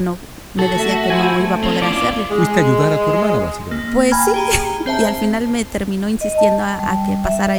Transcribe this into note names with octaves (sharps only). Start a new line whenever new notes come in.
F#4 A4
A3 E5
E4 C5 G#5
A3
C4 C#4
E4 F4 D5 D6
G#3
A#3
G5 G#5 A#5 B5 F6 G#6
G4 G#4 A#5
C4 C5 E5 A5
D#5
A5
G3
E5